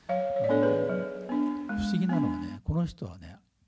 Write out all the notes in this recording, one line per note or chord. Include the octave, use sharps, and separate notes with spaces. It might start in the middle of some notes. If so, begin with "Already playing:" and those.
F#3 C#5 F5
C#5
D5
B3 D4 A4 C#5
G#4 B4
F#3
B3 D4
G#3
B3 D4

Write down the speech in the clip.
あの不思議なのはねこの人はね